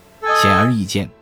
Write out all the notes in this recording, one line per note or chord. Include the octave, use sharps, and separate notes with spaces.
A4 D#5 G#5